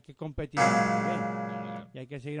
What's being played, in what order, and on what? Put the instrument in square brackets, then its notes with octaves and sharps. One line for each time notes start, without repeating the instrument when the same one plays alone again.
[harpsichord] A#2 C#3 F#3 G#3